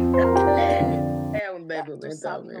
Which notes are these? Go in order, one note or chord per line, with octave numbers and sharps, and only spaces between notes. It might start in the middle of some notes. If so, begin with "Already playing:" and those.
Already playing: F2 F3 C4
C5 C6
A#4 A#5
G4 G5
D5
F5
D5
D3 F3 C4 F4